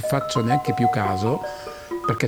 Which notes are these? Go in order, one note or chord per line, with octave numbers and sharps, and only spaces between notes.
D#5
E6
C6
F#5
A#4
F#5
F#4
A#5
D5
A4
F4
D#6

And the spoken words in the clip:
faccio neanche più caso perché